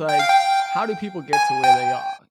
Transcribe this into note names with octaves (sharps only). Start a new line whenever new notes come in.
G5
F5
G5
G#5
G5